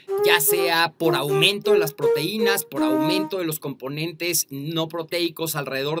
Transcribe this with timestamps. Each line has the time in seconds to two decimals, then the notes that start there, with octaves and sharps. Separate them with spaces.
0.09 G4
0.18 G#4
0.47 G#4
0.56 G4
1.04 F4
1.28 G4
1.65 G#4
2.03 A#4
2.40 A#4
2.77 D#4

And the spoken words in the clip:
ya sea por aumento de las proteínas, por aumento de los componentes no proteicos alrededor